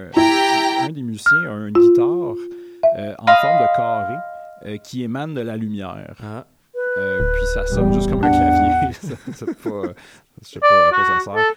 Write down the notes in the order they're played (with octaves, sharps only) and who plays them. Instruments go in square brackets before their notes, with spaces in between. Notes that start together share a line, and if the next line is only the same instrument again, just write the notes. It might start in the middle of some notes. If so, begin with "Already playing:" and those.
[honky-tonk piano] E4 [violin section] G4 G5 A#5
[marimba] F6
F4
E5
[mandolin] D#5 F5 B5 C6
[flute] B4
[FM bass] D1
[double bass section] A1 E2 G3
[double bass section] E2 [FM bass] D4 [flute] F#5
[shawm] D5
F#4
A4